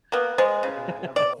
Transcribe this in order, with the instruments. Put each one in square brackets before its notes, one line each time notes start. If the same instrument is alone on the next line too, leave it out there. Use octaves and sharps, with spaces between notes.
[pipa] A#3 B3
[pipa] G#3 [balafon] C5
[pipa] C#3
D5